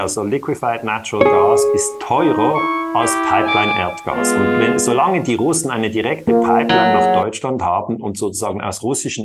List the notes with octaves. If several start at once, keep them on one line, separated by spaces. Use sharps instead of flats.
G#4 C#5
D#4
E4 C#6
G4
G#5 D6
G#3 B3 F4
A#3 F4
F#3 E4
G#4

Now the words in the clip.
also Liquefied Natural Gas, ist teurer als Pipeline-Erdgas. Und wenn, solange die Russen eine direkte Pipeline nach Deutschland haben und sozusagen aus russischen